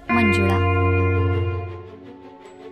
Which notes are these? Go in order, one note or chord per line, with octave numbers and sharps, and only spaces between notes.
F#2 F4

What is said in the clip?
ಮಂಜುಳಾ.